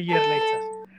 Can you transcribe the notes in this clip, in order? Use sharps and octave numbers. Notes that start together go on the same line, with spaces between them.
A4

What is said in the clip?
year later.